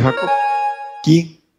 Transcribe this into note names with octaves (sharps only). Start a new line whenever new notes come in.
A#4
C#5
G#5